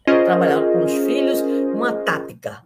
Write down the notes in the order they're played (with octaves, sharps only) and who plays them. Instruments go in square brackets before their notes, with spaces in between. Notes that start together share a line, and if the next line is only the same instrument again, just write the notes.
[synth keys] C#4 F4 G#4 A#4 C5 D#5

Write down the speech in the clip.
trabalhar com os filhos uma tática.